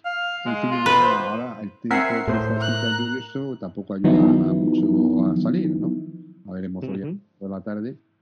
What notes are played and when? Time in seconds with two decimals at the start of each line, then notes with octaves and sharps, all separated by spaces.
0.05 F5
0.46 G#3
0.71 F4
0.86 B4
1.00 C5
1.91 C4 A#4 E5 F#5 G#5 C7
2.27 A2 A4 C5
2.58 A#5 F#6
4.04 D#3 F3 F#3 B3 D#4 E4